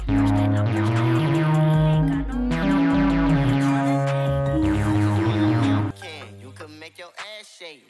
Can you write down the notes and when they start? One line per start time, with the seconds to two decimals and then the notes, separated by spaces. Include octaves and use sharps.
0.08 G#2 C#4
0.66 A#2
0.72 G#2 E4
0.88 A#2
1.04 B2
1.19 D#3
1.26 C#3
1.34 D#3
1.99 C#4
2.31 B3
2.51 E3
2.62 G3 C#4
2.78 E3
2.94 G3
3.10 E3
3.26 D#3
3.35 C#3
3.45 B2
3.53 C#3
4.53 D#4
4.62 G2
4.74 G#2
4.84 D#4
4.95 G#2
5.16 G2 E4
5.25 A#2
5.31 G#2
5.37 D#4
5.48 A#2
5.59 G#2 C#4